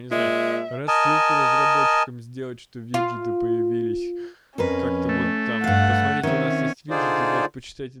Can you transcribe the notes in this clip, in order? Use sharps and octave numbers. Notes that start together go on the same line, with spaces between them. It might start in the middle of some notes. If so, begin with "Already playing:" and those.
A#2 G#3 E5
A#4 D#5 G#5 A5
F4
F2 C#4 A#4 B4
A3
G2 F5 F#5
D#3 C4 C#4 E5
D3 D#4 F4 G#4 C5 D5